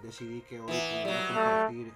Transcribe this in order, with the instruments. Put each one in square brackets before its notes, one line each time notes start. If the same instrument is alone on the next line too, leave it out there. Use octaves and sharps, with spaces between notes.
[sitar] E3 B3
F#3 G3
[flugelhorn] A3